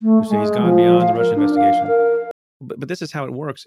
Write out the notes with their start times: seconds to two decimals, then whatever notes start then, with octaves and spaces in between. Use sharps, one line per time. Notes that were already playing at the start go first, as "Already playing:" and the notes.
0.03 A3
0.29 G#3
0.62 F3
1.01 F5
1.17 A#4
1.36 D4
1.56 F5
1.87 A#4